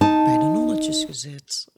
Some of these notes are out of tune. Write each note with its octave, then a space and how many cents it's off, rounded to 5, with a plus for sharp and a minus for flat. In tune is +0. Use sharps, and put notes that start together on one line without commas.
D#4 +0 A5 +0